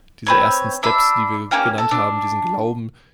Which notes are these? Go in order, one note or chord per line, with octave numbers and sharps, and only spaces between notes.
C4 B4 C#5
D4 E5 B5
A#3 C#4 G4 F5
A4
D4